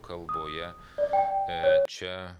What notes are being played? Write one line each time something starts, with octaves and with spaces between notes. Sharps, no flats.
D#6
D5
G5
C#5